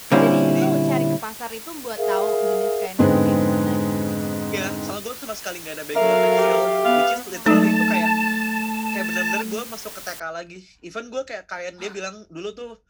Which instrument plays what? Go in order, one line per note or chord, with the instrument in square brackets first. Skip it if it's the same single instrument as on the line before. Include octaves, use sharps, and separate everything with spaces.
[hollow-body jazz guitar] A#2 D3 G3 C4 C#4 E4
[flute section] G#4 A#4 E5 F5
[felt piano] F2 G#2 D3 G#3 B3 C4
[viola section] F#3 A4 F5 [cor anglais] A#4 [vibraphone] E5
[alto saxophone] G4
[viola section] B3 [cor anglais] F5
[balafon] F#3 G#3 D#4 [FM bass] A3 [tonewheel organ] A5